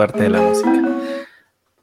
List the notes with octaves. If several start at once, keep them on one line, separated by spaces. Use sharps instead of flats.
A3 G#4
G#4 C5 G#5
B3 C4 E4
B3 C#5